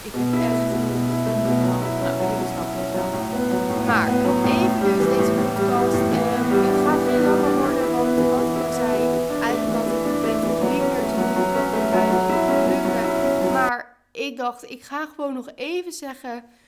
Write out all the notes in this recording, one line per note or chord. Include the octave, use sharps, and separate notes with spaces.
B2
E4
A3
B2
B2
E4
A3
B2
F#3
E4
C#4
F#3
F#3
E4
C#4
F#3
A2
B3
F#3
A2
A2
B3
F#3
A2
A2
G3
E3
A2
A2
G3
E3
A2
E3
B3
G3
D4
E3
B3
G3
D4
E3
E4
B3
E3
E3
E4
B3
E3
E3
D4
A3
E3
E3
D4
A3
E3
F#3
C#4
A3
F#3
F#3
C#4
A3
F#3
F#3
E4
C#4
F#3
F#3
E4
C#4
F#3